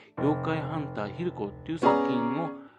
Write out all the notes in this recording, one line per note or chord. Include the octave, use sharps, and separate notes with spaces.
F1
B3 C#4 G#4 D5 A#5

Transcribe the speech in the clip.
妖怪ハンターヒルコっていう作品を